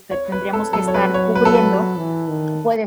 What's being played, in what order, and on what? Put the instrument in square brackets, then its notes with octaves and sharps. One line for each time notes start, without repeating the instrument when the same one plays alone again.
[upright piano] C#5
B4
A4
[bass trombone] F#3 [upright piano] A4
[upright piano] C#5
B4
C#5
B4
A4
B4
[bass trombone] E3
D#3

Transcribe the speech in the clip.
tendríamos que estar cubriendo. Puede